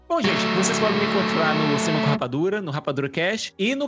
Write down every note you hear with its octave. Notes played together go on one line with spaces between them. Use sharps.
F#3 A3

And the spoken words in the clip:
Bom, gente, vocês podem me encontrar no Cinema com Rapadura, no Rapadura Cash, e no